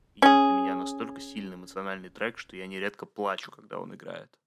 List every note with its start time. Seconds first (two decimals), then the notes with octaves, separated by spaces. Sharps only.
0.22 C#4 G#4